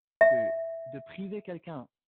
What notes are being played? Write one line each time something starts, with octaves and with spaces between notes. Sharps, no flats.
E5